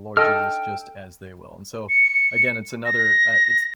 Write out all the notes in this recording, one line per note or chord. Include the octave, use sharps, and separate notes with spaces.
A4 D#5 G5 E6 F6
C#7
A#6